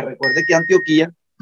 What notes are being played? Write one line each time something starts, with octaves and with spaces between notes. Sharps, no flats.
A#6